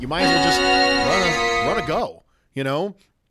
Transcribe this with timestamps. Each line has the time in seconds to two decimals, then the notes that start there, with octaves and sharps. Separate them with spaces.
0.17 B3 C#4 F#4 F6 A#6
1.07 A#3 F4 D#6 B6 C#7